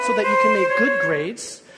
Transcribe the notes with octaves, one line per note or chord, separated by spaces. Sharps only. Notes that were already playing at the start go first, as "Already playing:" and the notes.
Already playing: B4
C5
C#5